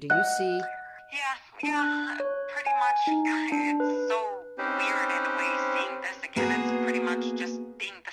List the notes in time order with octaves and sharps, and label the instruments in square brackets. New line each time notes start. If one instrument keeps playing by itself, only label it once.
[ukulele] D#5 F#5 [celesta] F#6
[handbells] D4
F#6
C#5
G#5
D#4
D4
B4
[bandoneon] C4 C#4 D#4 G4 B4 C5
[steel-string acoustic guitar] A#3 B3 F#4 G#4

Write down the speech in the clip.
do you see? Yeah, yeah pretty much it's so weird in a way seeing this again. It's pretty much just being the